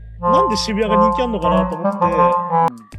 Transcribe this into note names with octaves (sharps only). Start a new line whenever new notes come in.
F3
F3
F3
F#3
G3
F3
F3
E3